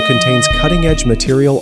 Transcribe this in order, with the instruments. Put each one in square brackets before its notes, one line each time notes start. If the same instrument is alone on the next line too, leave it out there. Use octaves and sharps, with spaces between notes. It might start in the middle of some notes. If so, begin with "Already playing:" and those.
Already playing: [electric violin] D#5